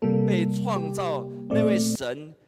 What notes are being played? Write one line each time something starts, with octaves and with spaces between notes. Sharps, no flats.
C3 G3 A#3 A4
G4
A#2 A3 C4 D5